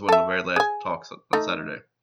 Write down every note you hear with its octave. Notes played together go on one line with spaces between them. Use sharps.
A4 E5
G#4 G#5
A3 D#4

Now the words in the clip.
one of the very last talks on Saturday.